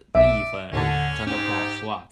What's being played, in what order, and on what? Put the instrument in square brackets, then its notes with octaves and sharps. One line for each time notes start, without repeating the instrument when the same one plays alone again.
[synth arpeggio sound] B1 [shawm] D5 [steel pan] E5
[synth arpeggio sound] D#2 A2 A5 [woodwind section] D3 [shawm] C#4
[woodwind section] G#2 [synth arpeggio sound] C#4 [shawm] G4